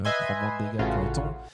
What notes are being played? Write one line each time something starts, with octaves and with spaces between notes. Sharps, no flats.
B4 D#5 E5 G#5 C6 G#6
A1 A2 C#3 F4 F#4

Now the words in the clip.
euh, prend moins de dégâts quand elle tombe,